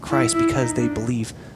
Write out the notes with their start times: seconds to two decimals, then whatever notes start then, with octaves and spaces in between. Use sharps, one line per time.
0.10 E4
0.33 E4
0.55 D#4
0.78 D4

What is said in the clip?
Christ because they believe